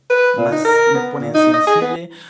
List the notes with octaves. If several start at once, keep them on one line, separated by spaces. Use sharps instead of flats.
B4
A#2
D#4
A#4
B3
A#2
D#4
D#5
G#4
B3